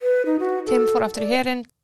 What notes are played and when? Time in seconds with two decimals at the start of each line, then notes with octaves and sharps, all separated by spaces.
0.01 B4
0.26 D#4
0.40 F#4
0.66 A4
1.17 D5